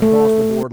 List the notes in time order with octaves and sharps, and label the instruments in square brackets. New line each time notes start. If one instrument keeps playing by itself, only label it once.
[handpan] A3